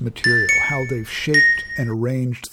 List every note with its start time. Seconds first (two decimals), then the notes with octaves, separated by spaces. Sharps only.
0.24 A6
0.49 C#7
1.34 A#6